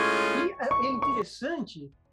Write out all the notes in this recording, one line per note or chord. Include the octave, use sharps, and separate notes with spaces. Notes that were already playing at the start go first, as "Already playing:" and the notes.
Already playing: A2 G#3 C#4 F4 C#6
C#6
C#6